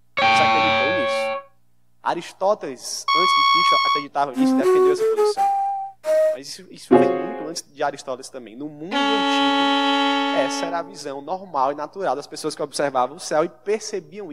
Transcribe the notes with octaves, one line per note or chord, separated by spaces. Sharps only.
C#5 G5
C#6
C4
F#4
A4
G#4
G5
D#5
C4 F4 F#4 G#4 C5 C#5
C#4 A4